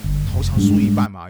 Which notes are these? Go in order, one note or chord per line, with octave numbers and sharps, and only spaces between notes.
G1
F1
G#2 G3 G#3 D4